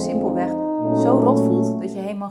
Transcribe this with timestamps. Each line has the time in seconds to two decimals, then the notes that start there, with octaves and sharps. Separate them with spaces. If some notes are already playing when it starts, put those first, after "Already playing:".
Already playing: F2 D3 F3 G#3 C4
0.21 D#4
0.80 A#2 F#3 A3 C#4